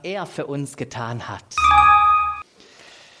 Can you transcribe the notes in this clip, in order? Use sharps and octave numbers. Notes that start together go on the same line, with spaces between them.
D#6
D6
G#5
D#6